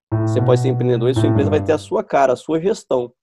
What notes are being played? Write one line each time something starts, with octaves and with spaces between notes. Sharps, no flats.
A2
B2
A2
G2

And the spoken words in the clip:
você pode ser empreendedor e sua empresa vai ter a sua cara, a sua gestão,